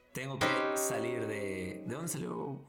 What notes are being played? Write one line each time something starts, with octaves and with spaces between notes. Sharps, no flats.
C#4 D#4 G4 B4 C5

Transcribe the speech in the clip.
Tengo que salir de. ¿De dónde salió?